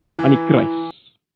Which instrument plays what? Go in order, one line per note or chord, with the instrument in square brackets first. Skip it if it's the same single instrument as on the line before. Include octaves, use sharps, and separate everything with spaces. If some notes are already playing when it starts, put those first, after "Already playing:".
[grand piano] E3 [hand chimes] E4